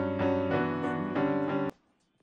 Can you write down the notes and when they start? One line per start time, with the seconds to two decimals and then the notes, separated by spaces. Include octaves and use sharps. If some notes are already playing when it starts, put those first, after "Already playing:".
Already playing: G2 F#3 C#4
0.19 G2 F#3 C#4
0.51 E3 B3 D4 F#4
0.83 E3 B3 D4 F#4
1.15 D3 G3 C#4
1.48 D3 G3 C#4